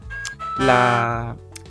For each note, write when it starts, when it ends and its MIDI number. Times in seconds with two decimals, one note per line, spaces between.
0.10 0.33 92
0.39 1.16 88
0.60 1.00 55